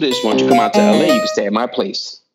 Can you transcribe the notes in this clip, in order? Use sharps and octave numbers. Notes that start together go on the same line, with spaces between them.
B4
C2
F5
G#3
D#3
D#5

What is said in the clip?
this, why don't you come out to LA? You can stay at my place.